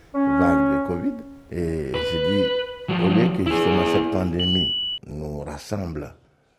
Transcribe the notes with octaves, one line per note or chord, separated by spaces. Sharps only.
C#4
B4
F3 F#3
E4 G#4
F#7